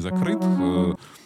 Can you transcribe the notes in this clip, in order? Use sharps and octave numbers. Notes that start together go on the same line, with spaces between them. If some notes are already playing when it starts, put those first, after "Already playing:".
F#3
E4
F#3
C#4
F#3